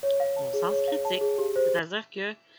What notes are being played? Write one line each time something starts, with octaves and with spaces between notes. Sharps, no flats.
C#5
F5
A5
G#4
C#5
F5
A5
G#4
G4
C5